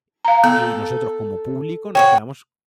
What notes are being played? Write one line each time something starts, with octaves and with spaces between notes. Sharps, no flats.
F5 A#5
B3 A4
F#4 G#4 C#5 G5